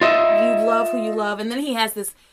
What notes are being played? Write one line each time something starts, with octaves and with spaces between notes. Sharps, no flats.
F4 D#5 E5